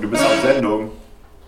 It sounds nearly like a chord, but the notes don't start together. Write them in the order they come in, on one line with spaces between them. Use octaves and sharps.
D#4 C#4 E4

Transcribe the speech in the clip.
Du bist auf Sendung.